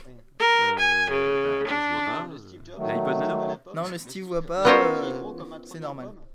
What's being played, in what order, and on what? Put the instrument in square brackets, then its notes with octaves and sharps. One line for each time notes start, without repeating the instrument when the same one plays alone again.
[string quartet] A#4
G#5
C#3
D4
[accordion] D#3 F#3 A3
[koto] B3 C#4 F4 A#4 C5 C#5